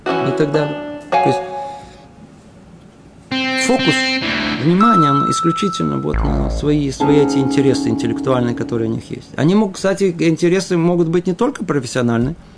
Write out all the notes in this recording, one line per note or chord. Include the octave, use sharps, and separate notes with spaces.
E3 C#4 E4 F#4
D4
F#4 C#5 F5 G#5
C4
C4
D2 E3
E6
A1
D2 C#4 D#4 G#4 A5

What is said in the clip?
и так далее. То есть фокус внимания он исключительно вот на свои, свои эти интересы интеллектуальные, которые у них есть. Они могут, кстати, интересы могут быть не только профессиональные.